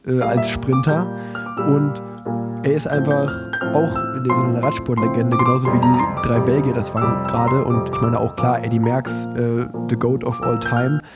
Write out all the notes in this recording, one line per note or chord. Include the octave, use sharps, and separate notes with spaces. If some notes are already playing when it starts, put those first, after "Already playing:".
A#2 G3 A#3 F5
E5
D6
A#2 G3 A#3 G6
F6
D6
A#2 G3 A#3 E6
A#2 G3 A#3
A2 F3 C4 G6
G6
F6
G6
A2 F3 C4 F6
E6
A2 F3 C4 C6
C6
A2 F3 C4 C6
D6
C6
D6
F2 C3 G3 C6
A#5
A#5
C6
D6
F2 C3 G3
E6
F2 C3 G3 D6
E6
A#5
C6
F2 C3 G3 D6
D6
E6
A#2 F3 A#3 D6
A#5
A#2 F3 A#3 F6
A#2 F3 A#3
D6
A#2 F3 A#3 E6
G6
F6